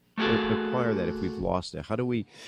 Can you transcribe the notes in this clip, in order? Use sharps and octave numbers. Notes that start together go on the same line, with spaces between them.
A3 A#3 F#4 G#4 A4